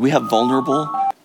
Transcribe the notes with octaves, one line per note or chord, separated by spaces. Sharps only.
D#6
A5
C#6
E6
G5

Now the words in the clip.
We have vulnerable